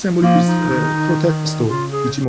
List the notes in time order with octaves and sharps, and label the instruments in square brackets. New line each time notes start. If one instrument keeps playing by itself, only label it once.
[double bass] F3 [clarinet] A#3
[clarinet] D#4
[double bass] D#3
[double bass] C#3 [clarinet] F4
[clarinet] G#4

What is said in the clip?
Sembolik bir protesto biçimi